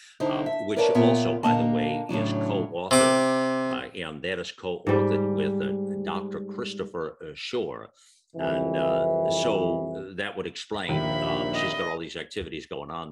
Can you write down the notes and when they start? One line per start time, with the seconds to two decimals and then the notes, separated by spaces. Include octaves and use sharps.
0.20 D3 D#4 E4 C5
0.46 E5
0.76 A#4 B4 C#5 D5 E5 A5
0.95 A#2 B3 F4 A#4 C#5 E5
1.43 A#2 D3 F#3 A#3 D#5 A5
2.09 A2 C#3 F#3 D4
2.91 C3 D6
4.87 G#2 G3
8.36 C2 F2 E3
10.89 A#1 D#2 E5 B5
11.55 D#5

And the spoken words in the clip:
um, which also, by the way, is co-authored, uh, and that is co-authored with uh, Dr. Christopher Schorr. And uh, so uh, that would explain uh, she's got all these activities going on